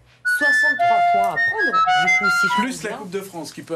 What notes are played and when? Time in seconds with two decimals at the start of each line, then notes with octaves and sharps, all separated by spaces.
0.25 F#6
0.40 A6
0.79 F5
1.36 A#6
1.58 G#6
1.73 E6
1.86 F#5
2.07 C7
2.23 F6
2.50 B5